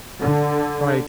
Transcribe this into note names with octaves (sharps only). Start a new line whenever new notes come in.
D3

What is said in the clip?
Right.